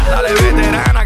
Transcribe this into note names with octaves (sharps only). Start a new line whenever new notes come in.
C#5
B4
G#4
F#4
F#2 C#3 B3 D#4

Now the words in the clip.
Dale veterana